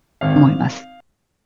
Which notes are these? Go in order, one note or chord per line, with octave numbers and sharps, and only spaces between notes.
G#1 F5